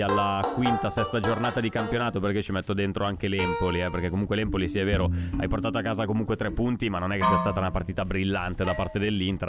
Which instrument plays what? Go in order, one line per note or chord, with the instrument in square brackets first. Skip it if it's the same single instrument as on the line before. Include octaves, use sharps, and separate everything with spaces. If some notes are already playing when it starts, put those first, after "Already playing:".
[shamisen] C5
C#3
G4
D5
E4
F#3
A#3
[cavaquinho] A#4
[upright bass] D4
F2
C#4
E4
[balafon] F3 G3 A#5 C6 D6
D#5 A5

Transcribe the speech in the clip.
alla quinta, sesta giornata di campionato, perché ci metto dentro anche l'Empoli, eh, perché comunque l'Empoli, sì è vero, hai portato a casa comunque tre punti, ma non è che sia stata una partita brillante da parte dell'Inter,